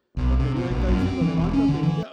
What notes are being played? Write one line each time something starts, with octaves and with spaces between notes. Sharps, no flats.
B1
C3
B2
A#1
F#2
C4
E3
E1
C#4
D3
E3